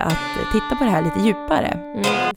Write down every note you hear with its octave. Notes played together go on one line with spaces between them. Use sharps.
D4
F3 G#3 B3